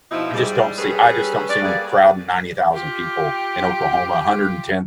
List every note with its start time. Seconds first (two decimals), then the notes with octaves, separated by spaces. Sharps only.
0.11 B2 F3 D#4 E4
0.34 G#2 G3
0.78 G3 C#4 G#4 A4 B4
1.49 G3 D5
1.64 G3 A#3 F#4 G#4
2.73 F4 G4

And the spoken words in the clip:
I just don't see. I just don't see them crowding ninety thousand people in Oklahoma, one hundred and ten